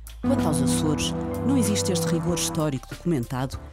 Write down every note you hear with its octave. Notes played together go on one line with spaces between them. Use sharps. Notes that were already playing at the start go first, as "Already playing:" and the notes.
G2 E3 B3